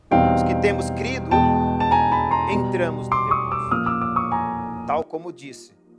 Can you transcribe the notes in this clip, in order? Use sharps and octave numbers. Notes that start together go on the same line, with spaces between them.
E2 B2 G3 C4 D#4 F5 G5
E2 B2 G#3 B3 G5 A5
A5
G#5 A#5
A5 B5
A#5 C6
B2 G3 B3
C6 D6
C#6 D#6
D6 E6
A#2 F3 A#3 C#4 D#6 F6
D6 E6
D6 E6
C#6 D#6
G#5 A#5